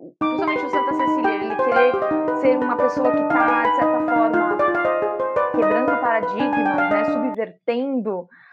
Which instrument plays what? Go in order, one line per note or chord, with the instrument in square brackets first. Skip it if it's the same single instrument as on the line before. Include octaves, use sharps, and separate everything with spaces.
[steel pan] D#4 D6
G4
C6
B4
G4 B5
D#4
B5
D#4
G4 G5
G4
G#5
C5
F5
C5 G5
G4
D#5
D#4
B4
D4
B4
B4 D5
D4
D#5
D4
D#4 F5
G5
B4 G#5
B4 B5
D#4 D#5
D#4
F5
D#4
F4 F5
G#4
D5
F4
F5
C5 D#5
G#4
C5
B4 D5
D#4
D#5
B4
B4 F5
B4
B4
D4 G#5
G#5
D4
G5
D4 F5
D4 D#5
D4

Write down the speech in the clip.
principalmente o Santa Cecília, ele querer ser uma pessoa que está, de certa forma, quebrando paradigmas, né, subvertendo